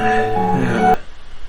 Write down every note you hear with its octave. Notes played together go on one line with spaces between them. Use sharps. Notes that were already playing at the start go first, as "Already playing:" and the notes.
Already playing: A2 F#5
F#3 G#5
A2 F#5